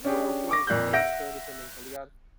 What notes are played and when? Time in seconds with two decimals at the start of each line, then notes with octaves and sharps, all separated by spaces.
0.05 C#4 D4 G4 G#4
0.49 C#6 D6 A#6
0.67 F2 A#2 F#6 G6
0.93 E5 F#5 G6 A#6 D7